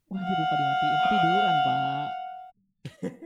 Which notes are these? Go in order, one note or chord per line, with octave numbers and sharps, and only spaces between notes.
F5 F#5